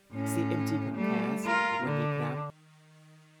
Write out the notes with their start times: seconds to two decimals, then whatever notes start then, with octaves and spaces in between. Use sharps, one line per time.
0.12 A2 C#4
0.95 G3 A3
1.45 F4 A#4
1.86 D3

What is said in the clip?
CMG Podcast วันนี้ครับ